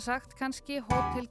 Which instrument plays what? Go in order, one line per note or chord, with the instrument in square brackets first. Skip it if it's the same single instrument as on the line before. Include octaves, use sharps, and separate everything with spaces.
[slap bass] D#2 C#3 G#3 [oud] F#4 [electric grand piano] G#5 B5 D6